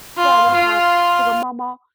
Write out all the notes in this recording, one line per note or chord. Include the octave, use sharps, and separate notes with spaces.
F4
F4